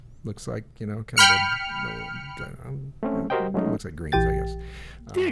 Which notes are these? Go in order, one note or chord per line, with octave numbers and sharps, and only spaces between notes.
G5 B5 F6 C#7
A3 C4 C#4
F#4 G4 A#4 C5 D#5 G5
F#3 G#3 A3 C#4 D#4
A#1 E3 G4 G5 A6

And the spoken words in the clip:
looks like you know, kind of a. Um, well, it looks like greens, I guess. yeah,